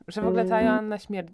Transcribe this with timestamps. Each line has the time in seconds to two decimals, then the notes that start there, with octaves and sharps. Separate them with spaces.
0.22 F#3
0.61 B3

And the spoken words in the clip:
Że w ogóle ta Joanna śmierdzi.